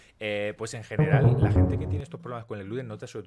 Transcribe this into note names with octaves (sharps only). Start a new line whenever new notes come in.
D#3
C#3
A#2
B2
G#2
F#2